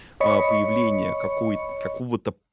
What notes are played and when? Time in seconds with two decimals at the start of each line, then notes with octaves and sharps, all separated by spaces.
0.20 C#5 D#5 B5 C#6 C#7